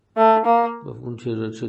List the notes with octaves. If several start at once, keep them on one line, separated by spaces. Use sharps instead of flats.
A3
A#3